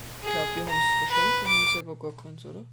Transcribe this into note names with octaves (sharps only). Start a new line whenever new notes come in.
G#4
A#5
B4
D6